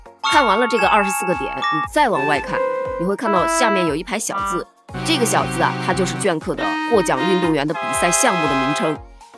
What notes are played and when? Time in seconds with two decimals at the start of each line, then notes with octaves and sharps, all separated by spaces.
0.24 A5 C#6 D#6 F6 C#7 F7
0.77 G#5 G#6 E7
1.62 D6 A#6
2.14 G4 A5
2.46 B4 C5
3.26 E4
4.33 G3
4.94 C3 F#3 C4 D#4 G4
6.58 D#4
7.16 D#4 F4
7.74 G4 C5 E5 G#5 C6 D#6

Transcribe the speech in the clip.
看完了这个二十四个点，你再往外看，你会看到下面有一排小字，这个小字啊，它就是镌刻的获奖运动员的比赛项目的名称。